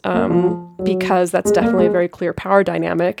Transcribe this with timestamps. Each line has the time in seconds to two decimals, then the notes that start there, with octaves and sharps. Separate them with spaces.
0.14 A#3
0.30 F3
0.79 F#3
1.45 G#3
1.62 A#3
1.78 G#3